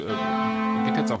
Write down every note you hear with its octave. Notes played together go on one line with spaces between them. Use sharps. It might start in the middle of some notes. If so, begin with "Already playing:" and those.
A3 C4
C4
C4
B3